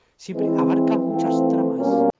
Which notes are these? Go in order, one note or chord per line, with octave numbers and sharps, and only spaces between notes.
E3 G#3 C4
E3 A3 C4 F4
B2 G3 A#3 C#4 F4